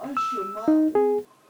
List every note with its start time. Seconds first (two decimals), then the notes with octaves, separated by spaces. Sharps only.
0.17 E6
0.68 D#4
0.95 G#4